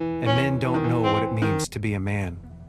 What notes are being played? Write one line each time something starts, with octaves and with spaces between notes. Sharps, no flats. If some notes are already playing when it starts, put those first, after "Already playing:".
Already playing: E3
C#4
E3
D#3
E3
C4
D#3